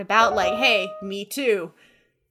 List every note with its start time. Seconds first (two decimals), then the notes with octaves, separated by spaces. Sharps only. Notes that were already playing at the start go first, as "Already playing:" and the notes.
0.21 D5
0.31 F#5
0.42 D#5